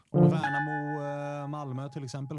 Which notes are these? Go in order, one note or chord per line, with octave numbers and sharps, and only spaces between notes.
D3 F3
G#5 F#6 A6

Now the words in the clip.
Värnamo, eh, Malmö till exempel.